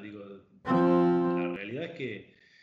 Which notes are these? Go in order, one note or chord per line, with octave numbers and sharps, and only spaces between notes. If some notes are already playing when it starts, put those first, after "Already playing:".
F3 C4